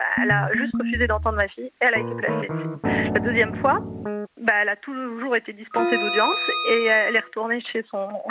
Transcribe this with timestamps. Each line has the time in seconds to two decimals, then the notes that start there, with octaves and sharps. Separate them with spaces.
0.17 B3
0.30 C#3
0.54 A#3
0.73 A#3
0.94 D#2
1.95 A#2 B4
2.28 D#3 A3 A#3 B4 C#5
2.49 D#3 E3
2.84 A1 F#2 A3 B3 D4 D#4
4.05 G#3
5.74 F4 B4 E5 D#6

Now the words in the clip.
elle a juste refusé d'entendre ma fille et elle a été placée. La deuxième fois, bah, elle a toujours été dispensée d'audience et elle est retournée chez son,